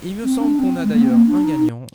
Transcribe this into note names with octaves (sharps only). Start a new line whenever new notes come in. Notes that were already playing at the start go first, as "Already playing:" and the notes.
C4
D4
C4
G#3
A#3
C4
A#3
D4
D#4